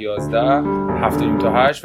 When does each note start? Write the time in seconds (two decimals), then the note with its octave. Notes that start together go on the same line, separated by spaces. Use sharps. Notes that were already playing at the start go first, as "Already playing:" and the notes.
0.17 D2
0.41 D3
0.65 G3
0.88 E1
1.12 D3
1.36 G3